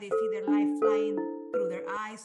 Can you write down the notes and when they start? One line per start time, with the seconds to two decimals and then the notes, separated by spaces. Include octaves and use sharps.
0.11 A4 C5
0.48 D4
0.82 A4 C5
1.17 E4
1.54 B4